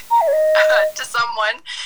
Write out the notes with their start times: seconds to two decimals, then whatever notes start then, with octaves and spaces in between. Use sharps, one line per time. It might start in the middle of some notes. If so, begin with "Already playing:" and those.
0.11 A#5
0.21 E5
0.28 C#5
0.33 D#5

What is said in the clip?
uh, to someone.